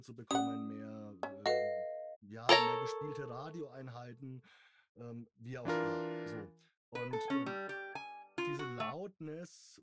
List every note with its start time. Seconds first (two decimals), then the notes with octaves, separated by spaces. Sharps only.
0.31 G3 C#4 F#5 D#6
1.23 C#4
1.46 F#4 A4 B4 D#5 F5
2.49 A4 A#4 C#5 A#5
5.65 E3 D4 F4 A#4
6.95 B4
7.13 A4
7.30 C#4
7.46 G3
7.69 G4
7.95 G#5
8.38 F4
8.59 F#4
8.80 A3